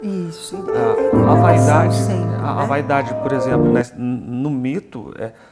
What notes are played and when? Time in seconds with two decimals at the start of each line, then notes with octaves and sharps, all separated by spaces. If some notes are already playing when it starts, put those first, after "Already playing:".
Already playing: A4
0.54 G4
0.68 A4
0.83 A#4
0.98 C5
1.13 A2 G3 C4 D5
1.27 F5
1.42 D#5
2.91 A#5
3.07 D#5
3.21 D5
3.35 C5
3.51 D3 F3 A#3 A#4
3.65 A#4